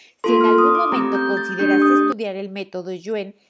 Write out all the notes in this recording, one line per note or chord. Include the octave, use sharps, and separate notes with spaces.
A#3 F4 A4 C6
F6
D#6
D6
A3 C4 G4 A#5
G6
A6
A3 D4 G4 G6
D#6